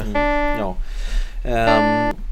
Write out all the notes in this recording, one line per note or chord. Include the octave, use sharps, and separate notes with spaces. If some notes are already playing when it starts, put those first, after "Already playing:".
D4
D4